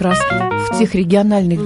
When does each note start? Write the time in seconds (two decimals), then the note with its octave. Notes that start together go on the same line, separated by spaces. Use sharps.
0.11 C2 D#5
0.20 C#5
0.30 A#2 F#3 F5
0.40 F#4
0.51 G#2 A#4
0.71 F#3 A#3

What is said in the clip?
раз в тех региональных